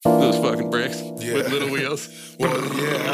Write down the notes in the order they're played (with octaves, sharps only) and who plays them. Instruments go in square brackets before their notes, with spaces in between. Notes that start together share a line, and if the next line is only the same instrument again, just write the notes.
[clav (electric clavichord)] E3 A#3 D4 F4